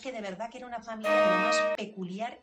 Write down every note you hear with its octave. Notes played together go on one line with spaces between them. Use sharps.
G#3 A#3 D#4 D#5